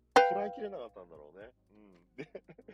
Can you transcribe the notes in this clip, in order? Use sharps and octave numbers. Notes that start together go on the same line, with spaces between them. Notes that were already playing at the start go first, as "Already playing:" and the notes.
B4 F5 G5